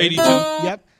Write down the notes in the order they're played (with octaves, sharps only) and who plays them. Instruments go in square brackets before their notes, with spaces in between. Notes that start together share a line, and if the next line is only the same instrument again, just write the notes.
[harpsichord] E4
[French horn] C4 [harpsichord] D#4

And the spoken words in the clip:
82. Yep.